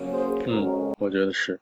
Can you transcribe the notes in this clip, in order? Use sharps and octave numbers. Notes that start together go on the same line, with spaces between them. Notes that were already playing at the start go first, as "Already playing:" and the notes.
Already playing: C#3 F#3 A#3 C#4
G#4 C5
F2 C#3 G#3 C#4 F#4 A#4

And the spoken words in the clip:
嗯，我觉得是。